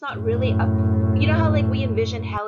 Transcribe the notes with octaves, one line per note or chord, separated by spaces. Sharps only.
F#2 A2